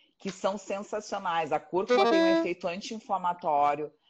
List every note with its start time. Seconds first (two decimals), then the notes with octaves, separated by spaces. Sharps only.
1.90 B3
1.97 G4
2.04 A#3
2.11 E4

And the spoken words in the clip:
que são sensacionais. A cúrcuma tem um efeito anti-inflamatório,